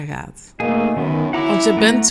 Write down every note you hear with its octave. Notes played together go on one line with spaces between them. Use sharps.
B2 A3 A#3 D#4 G#4
F#2 D#3 B3 C#4
E4 F#5 A#5 D6
A3 F#5 A#5